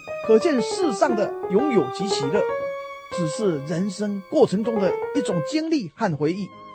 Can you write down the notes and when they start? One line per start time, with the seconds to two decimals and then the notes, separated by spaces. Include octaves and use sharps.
0.08 D#5
0.24 D5
0.41 D5
0.58 A4
0.71 G#4
0.83 G4
1.03 F#4
1.09 F4
1.25 F#4
1.43 G#4
1.59 G4
2.00 G4
2.11 G#4
2.23 A#4
2.35 A#4
2.49 C#5
2.60 C#5
3.12 C5
4.64 C#5
4.76 G#4
4.86 A#4
4.90 A4
5.02 A#4
5.15 B4
5.31 C5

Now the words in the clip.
可见世上的拥有及喜乐。只是人生过程中的一种经历和回忆，